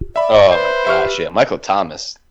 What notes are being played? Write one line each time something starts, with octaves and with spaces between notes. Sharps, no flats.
D5 E5 B5
B4 C5
G4 E5 C#6 F6